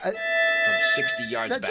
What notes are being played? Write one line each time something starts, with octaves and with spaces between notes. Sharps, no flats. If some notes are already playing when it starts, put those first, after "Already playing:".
E5 A6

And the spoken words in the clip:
I, from 60 yards now, back.